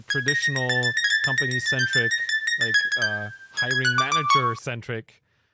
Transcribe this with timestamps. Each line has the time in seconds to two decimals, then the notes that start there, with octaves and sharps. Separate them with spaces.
0.10 G#6
0.28 A#6
0.42 A#6
0.56 A#6
0.69 A6
0.83 A6
0.97 A#6
1.04 G#6
1.10 A6
1.24 A6
1.38 A#6
1.51 A#6
1.66 A6
1.79 G6
1.93 A6
2.11 A#6
2.29 A6
2.47 A#6
2.61 A6
2.74 G#6
2.92 G#6
3.02 G6
3.57 G#6
3.71 G#6
3.85 F#6
3.98 D6
4.12 D6
4.30 C#6